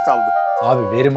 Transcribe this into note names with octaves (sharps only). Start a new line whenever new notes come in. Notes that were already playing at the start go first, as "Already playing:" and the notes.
Already playing: F5 G5
D#5
D5
B4 C#5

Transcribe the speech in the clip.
kaldı. Abi verim